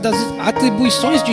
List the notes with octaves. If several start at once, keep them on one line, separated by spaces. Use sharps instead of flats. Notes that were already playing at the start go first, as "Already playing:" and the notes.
Already playing: D#3
C#4 A#4
D#3 A#4
C#5
C#4 F5
D#5